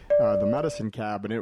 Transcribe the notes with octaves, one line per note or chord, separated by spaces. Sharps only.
D5